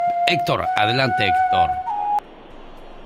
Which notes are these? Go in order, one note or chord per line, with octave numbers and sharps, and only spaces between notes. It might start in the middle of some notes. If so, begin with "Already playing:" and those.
Already playing: F5
F#5
A#5
G#5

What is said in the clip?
Héctor, adelante, Héctor.